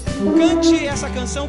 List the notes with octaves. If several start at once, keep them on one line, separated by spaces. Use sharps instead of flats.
G3
D#4
E4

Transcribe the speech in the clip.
Cante essa canção